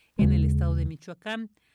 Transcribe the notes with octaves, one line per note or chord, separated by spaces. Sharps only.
D#2 C#3 G#3